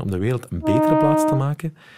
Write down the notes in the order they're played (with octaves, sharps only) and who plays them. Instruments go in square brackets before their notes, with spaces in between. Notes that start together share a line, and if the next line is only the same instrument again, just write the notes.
[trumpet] D#4